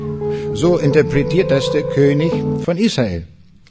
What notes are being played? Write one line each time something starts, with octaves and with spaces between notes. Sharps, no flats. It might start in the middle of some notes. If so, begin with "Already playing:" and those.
Already playing: F2 D3 A3 G#4
G#4
C5
B4
E2 D3 F3 A4
B4
C5
C5
B4
B4
F2 D3 G#3 B3 A4